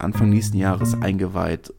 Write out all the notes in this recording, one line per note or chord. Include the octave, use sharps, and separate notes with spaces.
G#2
A#2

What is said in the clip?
Anfang nächsten Jahres eingeweiht.